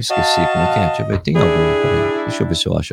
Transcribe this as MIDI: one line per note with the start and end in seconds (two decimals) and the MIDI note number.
0.11 1.00 66
0.11 1.16 75
0.11 1.00 77
0.11 1.00 81
1.35 2.61 55
1.35 2.61 62
1.35 2.61 64
1.35 2.30 68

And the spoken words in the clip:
esqueci como é que é. Deixa eu ver, tem algum. Peraí, deixa eu ver se eu acho